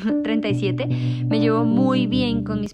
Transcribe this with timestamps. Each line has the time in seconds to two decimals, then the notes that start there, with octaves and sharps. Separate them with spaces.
0.09 D4
0.50 B2
0.90 B2
1.31 D4
1.71 G3
2.12 D2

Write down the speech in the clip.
37, me llevo muy bien con mis